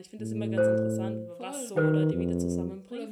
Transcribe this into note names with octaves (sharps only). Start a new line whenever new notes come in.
A2
C5
D#3 A#4 B4 G5
F2